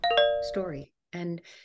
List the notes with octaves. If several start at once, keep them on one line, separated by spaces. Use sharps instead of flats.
F5
A#4
D5